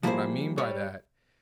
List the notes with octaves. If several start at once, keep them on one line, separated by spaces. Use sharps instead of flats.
F3 G3 A#3 E4 G#4 C5
G3 C#5